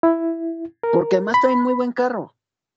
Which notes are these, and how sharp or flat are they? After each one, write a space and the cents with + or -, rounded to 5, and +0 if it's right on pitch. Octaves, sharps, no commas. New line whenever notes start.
E4 +5
A#4 -5
B5 +10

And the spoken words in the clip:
Porque además traen muy buen carro.